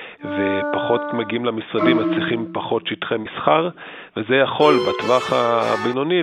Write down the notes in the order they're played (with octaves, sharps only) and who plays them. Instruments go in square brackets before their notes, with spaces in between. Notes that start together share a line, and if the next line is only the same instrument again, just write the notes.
[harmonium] D4
[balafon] F3 D#4 E4 D#5
[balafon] F#4 G#4 [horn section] B4 C6
[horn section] A4
F#4 G#4 A5